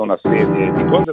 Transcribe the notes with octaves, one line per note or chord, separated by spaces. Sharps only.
F1 E2 D3 G3
F1 E2 D3 G3